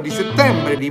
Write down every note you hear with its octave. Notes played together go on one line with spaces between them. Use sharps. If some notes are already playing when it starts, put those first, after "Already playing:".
Already playing: A5
A3
A#2
E4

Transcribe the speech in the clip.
di settembre di